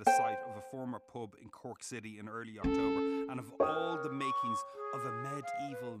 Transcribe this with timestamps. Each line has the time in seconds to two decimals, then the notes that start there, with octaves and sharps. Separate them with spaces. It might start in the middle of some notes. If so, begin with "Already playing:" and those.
0.07 C5 G5
2.64 C#4 A4
3.60 A#4 C#5 G5 D#6
4.19 C#6
4.74 G#4
5.42 F5
5.70 B4